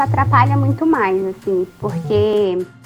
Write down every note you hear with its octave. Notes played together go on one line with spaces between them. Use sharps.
A2
G2
A2
C3
E3
D3
G2